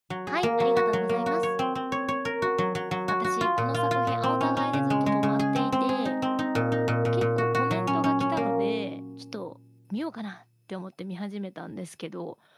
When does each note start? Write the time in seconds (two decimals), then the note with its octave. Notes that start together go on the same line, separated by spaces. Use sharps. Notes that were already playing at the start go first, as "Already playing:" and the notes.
0.10 F#3
0.27 G#4
0.43 A#3
0.60 F#3
0.77 F#4
0.93 F#3
1.09 A#3
1.26 F#4
1.43 C#5
1.59 C4
1.75 C4
1.92 C#5
2.08 C#5
2.25 A#4
2.42 F#4
2.58 F#3
2.75 F#3
2.91 F#3
3.08 F#4
3.24 F#4
3.41 F4
3.58 A#2
3.74 F4
3.91 F4
4.07 A#2
4.23 C4
4.41 C#4
4.57 C#4
4.73 C#3
4.90 G#3
5.06 G#3
5.23 C#3
5.39 G#4
5.56 C4
5.72 C4
5.89 G#4
6.05 D#4
6.22 C4
6.39 D#4
6.55 A#2
6.72 D#4
6.88 A#2
7.05 A#2
7.21 A#2
7.38 F#4
7.55 F#4
7.71 F#3
7.87 C#4
8.04 C#4
8.21 C#4
8.37 A#3